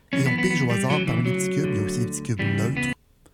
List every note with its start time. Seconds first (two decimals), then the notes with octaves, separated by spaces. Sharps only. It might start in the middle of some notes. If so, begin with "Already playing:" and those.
0.13 F#2 E3 C#4
0.26 B3
0.38 B3
0.50 B3
0.70 G3
0.87 D2 C#3 E3 F#3
1.07 E3
1.26 F#3
1.64 D2 D3
2.39 E2 C#3 E3 G3
2.77 B3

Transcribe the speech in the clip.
et on pige au hasard parmi les petits cubes. Il y a aussi des petits cubes neutres